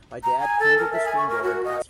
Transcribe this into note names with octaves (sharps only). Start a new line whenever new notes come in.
A#5
G#5
A4
A#4
E5
G#5
C#6
A#4
F#4
D#5